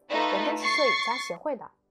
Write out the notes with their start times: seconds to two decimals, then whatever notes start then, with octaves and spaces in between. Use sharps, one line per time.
0.10 A3 D#4 F4 A4 B4
0.62 C#6 A6 C7